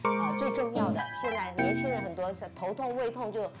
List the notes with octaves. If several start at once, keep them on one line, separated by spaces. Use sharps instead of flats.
G#3 A#4 C5 C#6 D6 C#7
G#2 B2 A3 C#4 D#4
G#5 B5 G6
C3 A#3 E4 G5 C#7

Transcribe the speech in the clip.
呃，最重要的，现在年轻人很多是头痛、胃痛就